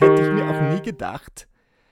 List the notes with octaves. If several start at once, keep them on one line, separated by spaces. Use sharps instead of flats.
D#3 G4